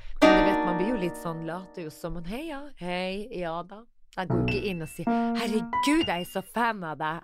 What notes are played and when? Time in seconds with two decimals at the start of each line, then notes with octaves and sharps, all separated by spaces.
0.22 A#3 D4 D#4 F#4
4.30 B1
4.48 E7
5.07 A#3
5.73 B5
6.01 F7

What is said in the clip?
Men det vet man blir jo litt sånn later jo som en hei, ja, hei, ja da. Jeg går jo ikke inn og sier 'herregud, jeg er så fan av deg'.